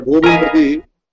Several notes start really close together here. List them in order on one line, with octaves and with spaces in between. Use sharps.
A#4 G#5 D#5 B4 F5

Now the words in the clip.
भूमिं प्रति